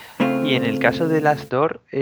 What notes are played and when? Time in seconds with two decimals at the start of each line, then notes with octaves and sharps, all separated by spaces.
0.20 C#3 A3 C4 F4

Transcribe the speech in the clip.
Y en el caso de las Door,